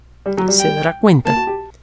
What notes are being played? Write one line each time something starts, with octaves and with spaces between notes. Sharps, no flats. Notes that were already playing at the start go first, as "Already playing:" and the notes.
G3
F#3
G3
G5
A#3 A5
F#4
G4